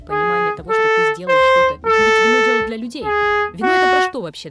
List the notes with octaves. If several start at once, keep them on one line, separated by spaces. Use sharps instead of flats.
G#4
A4
C5
A4
G#4
F#4